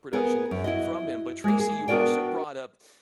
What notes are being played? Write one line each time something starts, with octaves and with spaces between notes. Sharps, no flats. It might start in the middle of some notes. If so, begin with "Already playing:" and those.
B3 G#4 A#4
F#2
E4 F#4 D#5
G#3 A#3
G#4
B3 D4 F#4 A#4 D5 G5